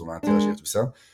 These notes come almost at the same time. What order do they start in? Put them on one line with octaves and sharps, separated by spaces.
D4 G#3 A#4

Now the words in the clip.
on va interagir, tout ça.